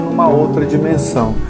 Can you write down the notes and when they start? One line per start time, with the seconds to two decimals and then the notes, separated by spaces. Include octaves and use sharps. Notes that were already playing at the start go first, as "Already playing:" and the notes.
Already playing: C#4
0.10 A#3
0.26 C#3
0.42 G3
0.58 E2
0.75 G3
0.91 E2
1.07 D#3